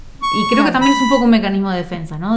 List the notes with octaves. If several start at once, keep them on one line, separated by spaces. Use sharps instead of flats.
C#6
B5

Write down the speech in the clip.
Y creo que Claro. también es un poco un mecanismo de defensa, ¿no?